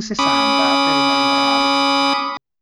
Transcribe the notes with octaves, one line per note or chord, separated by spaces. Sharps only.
C#4 B5 D6 D#6